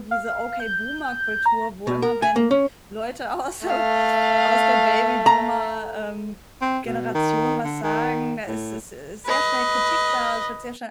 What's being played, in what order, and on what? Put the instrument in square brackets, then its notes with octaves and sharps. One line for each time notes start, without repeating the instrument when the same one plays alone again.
[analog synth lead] F5
G6
A#5
[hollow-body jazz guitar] B2
A#4
G#5
A#3
C#4
[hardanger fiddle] A3 [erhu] F5
[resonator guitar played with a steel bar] A#5
[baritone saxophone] C4
B2
D#3
D3
D#3
A2
[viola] B4 D#5